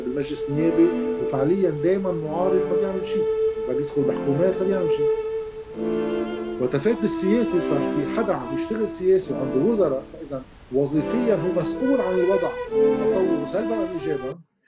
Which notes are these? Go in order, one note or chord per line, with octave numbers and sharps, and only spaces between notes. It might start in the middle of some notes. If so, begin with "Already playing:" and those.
Already playing: A4
E3 B3 D4
D3 G3 D4 A4
D3 F3 A3 C4 A4
E3 A3 D4 F4
E4
G3 C4
E4
E3 A3 D4
E3 G3 C4 D4
E4
B4
D3 A3 C4 A4
E4
E4
G4